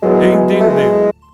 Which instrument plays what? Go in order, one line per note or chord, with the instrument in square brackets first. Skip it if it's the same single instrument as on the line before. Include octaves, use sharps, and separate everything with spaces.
[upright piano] F#3 B3 E4 G#4 [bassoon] G#3
[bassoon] G#3
A3
G#3